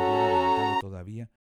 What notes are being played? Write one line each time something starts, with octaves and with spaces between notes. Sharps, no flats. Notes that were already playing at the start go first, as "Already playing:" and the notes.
Already playing: C#4 F#4 A4 A#5